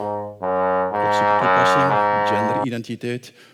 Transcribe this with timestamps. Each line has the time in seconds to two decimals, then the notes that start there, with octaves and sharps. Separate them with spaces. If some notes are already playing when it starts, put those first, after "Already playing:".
Already playing: G#2
0.41 F#2
0.91 G#2
1.40 F#2
1.89 G#2